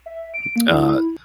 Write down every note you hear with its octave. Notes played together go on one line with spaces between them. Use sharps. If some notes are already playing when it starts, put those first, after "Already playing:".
E5
D7
A#3
E4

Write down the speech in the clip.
Uh,